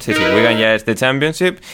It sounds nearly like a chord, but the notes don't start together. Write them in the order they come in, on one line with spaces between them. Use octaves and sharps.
D#4 A#4 B4 E4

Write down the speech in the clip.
Sí, sí. Wigan ya es de Championship.